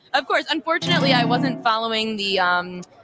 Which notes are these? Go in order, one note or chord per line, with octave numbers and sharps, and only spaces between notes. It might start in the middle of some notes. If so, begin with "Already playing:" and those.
C3 E3 F#3 A#3 D4